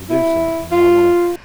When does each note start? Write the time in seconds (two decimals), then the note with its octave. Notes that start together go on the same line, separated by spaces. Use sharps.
0.10 E4
0.71 F4